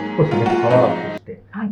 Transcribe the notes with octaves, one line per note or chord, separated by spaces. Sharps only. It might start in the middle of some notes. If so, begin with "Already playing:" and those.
Already playing: G#2 F#3 A#3 G#4
G#2 F#3 A#3 F4
F#4
F4
G#2 F3 C4 D#4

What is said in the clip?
少しねパワーアップして、はい。